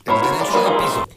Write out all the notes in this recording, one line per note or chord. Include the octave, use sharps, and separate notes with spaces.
E4 A#4 C5 C#5
F#4
G#3 D5
G3 A#3 F4 B4 D#5
D#4 F4 G#4 C5 E5
F3 A3 C4